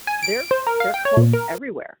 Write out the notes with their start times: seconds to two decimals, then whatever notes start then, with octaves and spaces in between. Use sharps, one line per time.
0.07 G#5
0.23 D7
0.51 C5
0.67 A#4
0.80 F5
0.94 G5
1.05 C#5
1.17 A#2
1.33 A#4